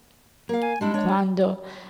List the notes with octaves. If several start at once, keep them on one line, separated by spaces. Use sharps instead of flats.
A#3 F5
G#5
G3 G#3 D4 E4
D4 C#5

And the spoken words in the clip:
Quando,